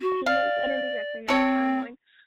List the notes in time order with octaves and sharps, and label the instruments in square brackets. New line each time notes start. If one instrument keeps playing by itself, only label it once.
[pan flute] F#4
[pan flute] D5 [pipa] F5
[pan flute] C4 [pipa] A4 C#5